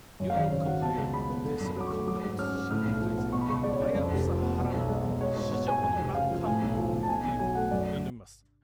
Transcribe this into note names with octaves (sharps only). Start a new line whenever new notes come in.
F#2 C#5
F5
G#1 D5
C#3 C#5
F#3 F#5
B2 A5
C#2
G#3 B5
B3
D3
F#2
B5
F#3 D6
A3 C#6
F#3 D6
G#2
C#4 F6
G#2
A2 F6
B1
F3
B3
B2 C#6
B5
C#2 C#6
G#3 D5
C#5
C#4 D5
F2
F1
F3
B3
B2
B1
G#3
B1
G#3 C#5
G#2 C#5
B3 C#5
G#2 G#5
F2 G#5
F1
C#3 F5
F3
A2 G#5
B1
F3
B1
A5
B2 G#5
B1 G#5
F#3 G#5
A3 F#5
F#2 D5